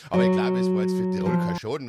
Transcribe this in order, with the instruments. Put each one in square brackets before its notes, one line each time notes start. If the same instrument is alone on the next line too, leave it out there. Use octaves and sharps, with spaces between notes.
[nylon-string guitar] F#3
F3